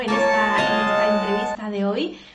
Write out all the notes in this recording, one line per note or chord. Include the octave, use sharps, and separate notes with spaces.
A#3 F4 C#5 A5
G#3 D#5 F5 F#5 G#5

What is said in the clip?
en, esta, en esta entrevista de hoy